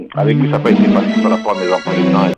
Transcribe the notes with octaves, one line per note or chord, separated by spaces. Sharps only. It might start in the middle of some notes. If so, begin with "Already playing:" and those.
D3
G3 G#3 A#3 B3 D#4 E4
A3 E5 B6
C#5 F6 B6
E3 F#3 C4 F#4 B4 C#5